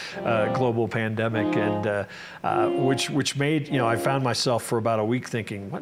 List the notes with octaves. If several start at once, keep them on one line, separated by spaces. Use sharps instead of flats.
F2 C3 G3
F3 G#3 D#4
C3 G3 C#4 F4
G2 D#3 G#3 C#4 F4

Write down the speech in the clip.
uh, global pandemic, and uh, uh, which which made you know I found myself for about a week thinking, what